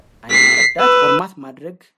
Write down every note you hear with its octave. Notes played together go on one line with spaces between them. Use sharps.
B6 C7
B4 E6